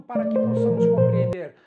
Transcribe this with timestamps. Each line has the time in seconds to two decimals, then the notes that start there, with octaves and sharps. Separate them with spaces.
0.15 A3 D5
0.36 C5
0.43 A#2
0.57 A#4
0.70 F3
0.77 A#4
0.98 A#2 C5